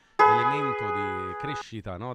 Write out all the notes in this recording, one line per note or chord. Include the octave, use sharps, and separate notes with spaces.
G#4 B4